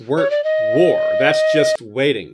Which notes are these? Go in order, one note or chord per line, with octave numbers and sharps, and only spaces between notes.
C#5
D5
D#5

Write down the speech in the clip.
weren't war. That's just waiting.